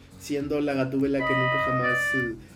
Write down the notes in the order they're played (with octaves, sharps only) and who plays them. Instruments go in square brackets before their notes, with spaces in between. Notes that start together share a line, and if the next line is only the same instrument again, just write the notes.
[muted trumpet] D#5 [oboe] B5
[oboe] D5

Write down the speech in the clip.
siendo la gatúbela que nunca jamás eh,